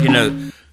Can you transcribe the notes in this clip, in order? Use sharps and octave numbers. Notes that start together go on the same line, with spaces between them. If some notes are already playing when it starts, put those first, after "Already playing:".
Already playing: D#3
C#4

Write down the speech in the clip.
You know,